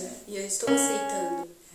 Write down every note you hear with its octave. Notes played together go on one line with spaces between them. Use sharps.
C#4